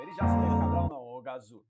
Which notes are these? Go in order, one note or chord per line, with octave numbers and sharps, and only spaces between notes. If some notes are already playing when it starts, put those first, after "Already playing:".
Already playing: A#5 D6
F2 D3 G3 A#3